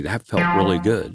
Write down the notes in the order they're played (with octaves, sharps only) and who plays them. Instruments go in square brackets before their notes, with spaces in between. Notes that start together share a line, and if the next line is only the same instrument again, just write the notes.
[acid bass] F3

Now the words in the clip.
That felt really good.